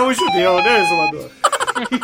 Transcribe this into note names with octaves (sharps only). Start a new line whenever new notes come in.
B5
G5
E5
F5
G#5